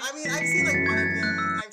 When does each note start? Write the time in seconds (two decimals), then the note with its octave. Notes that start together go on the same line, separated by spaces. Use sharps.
0.25 E3 B6
0.41 E3 C#7
0.52 C#7
0.58 F#2 B6
0.74 F#2 A6
0.86 A3 G#6
0.97 A6
1.06 F#2
1.23 A3 F#6
1.38 E6